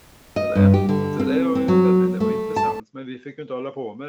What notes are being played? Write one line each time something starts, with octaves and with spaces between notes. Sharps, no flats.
D#5
G2
G4
D3
C4
C4
F#3
A3
A5